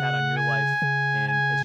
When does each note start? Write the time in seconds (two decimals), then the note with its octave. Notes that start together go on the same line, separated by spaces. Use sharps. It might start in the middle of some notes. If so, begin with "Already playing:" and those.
Already playing: C#3 F#5
0.36 G#5
0.82 C#3
1.28 G#5